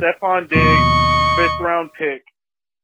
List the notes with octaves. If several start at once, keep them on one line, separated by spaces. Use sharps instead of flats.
D#2 B2 F3 D#5 C#6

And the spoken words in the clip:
Stefon Diggs, fifth round pick?